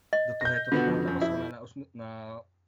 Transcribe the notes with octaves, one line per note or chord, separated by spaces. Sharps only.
D#5
G6 A#6
D3 B3 F4 F#4
F2
F#2
E4